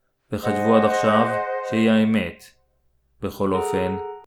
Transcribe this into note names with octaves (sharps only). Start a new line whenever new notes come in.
G#4 C5 D#5 F#5
G#4 A4 F#5 A#5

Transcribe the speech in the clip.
וחשבו עד עכשיו שהיא האמת. בכל אופן,